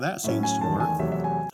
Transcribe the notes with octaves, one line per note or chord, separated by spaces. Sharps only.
A2 F#3 C#4 E5
G#5
E2 D#3 A3 A5
A5
G#5
E2 C3 F#3 A3 E5
E5
G#5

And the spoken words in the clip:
that seems to work.